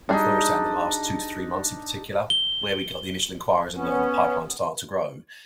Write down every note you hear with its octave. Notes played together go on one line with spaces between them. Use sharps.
G3 D4 D#4 F#4 G#4
G7
B3 C#4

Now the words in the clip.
We've noticed that in the last two to three months in particular, where we got the initial inquiries and the, and the pipeline started to grow.